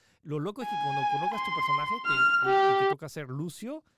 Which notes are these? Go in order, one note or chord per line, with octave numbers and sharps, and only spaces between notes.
G#5
C6
F6
G4